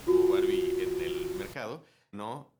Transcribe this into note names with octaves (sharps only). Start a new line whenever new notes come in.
F4 F#4